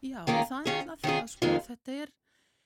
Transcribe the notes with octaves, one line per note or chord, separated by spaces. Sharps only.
D#3 A#3 C#4 F4 G#4
D#3 C#4 F4 G#4
D#3 C#4 F4 G#4
F2 D#3 G#3 F4